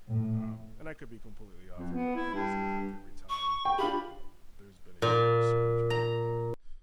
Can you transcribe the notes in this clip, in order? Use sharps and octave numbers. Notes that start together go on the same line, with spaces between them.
A2
F2
B3
E4
G2
C#6
G5
D4 F4 G4 B5
A#2
A#5